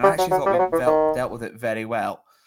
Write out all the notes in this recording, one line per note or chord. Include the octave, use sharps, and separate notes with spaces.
G3
F#3
F#3
G3
F3
F#3
E3
D#3